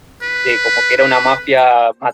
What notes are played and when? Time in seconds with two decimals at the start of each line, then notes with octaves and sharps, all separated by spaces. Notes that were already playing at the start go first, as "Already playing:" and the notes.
0.22 B4
0.97 B4